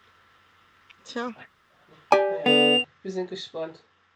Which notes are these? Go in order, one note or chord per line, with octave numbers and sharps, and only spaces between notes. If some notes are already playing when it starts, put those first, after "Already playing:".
G4 D5 G#5
D3 B3 F7